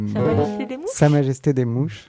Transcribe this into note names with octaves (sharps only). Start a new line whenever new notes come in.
B2
D#3
G2
D3
G#3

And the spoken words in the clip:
Sa Majesté des Mouches Sa Majesté des Mouches.